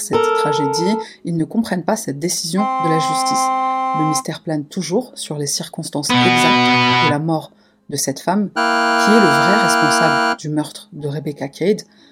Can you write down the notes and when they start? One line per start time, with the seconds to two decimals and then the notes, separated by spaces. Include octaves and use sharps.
0.13 A4 A#4
2.58 C4 C6
6.10 B2 B3
8.56 A#3 E4 G5 F6 F#6